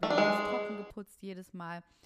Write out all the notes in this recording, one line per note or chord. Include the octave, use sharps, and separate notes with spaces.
A3
D4
G#3